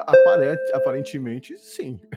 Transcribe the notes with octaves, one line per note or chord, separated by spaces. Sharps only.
C5